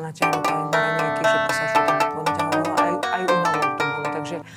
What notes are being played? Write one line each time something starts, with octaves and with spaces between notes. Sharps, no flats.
D3 G4
F#4
D3 G4
A3 A#4
D3
A3
A3
D3 A4
G4
D3 A4
D3 D4
D4
F#3 D#4
D#4
A#3 D4
A#3 F#4
D3 C5
A4
D3
G4
D3 A#4
D3